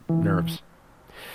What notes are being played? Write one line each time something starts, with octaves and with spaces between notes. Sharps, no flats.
E3